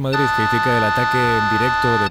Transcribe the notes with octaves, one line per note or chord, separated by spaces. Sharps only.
A5 D#6 F#6 A6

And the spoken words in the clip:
Madrid critica el ataque directo de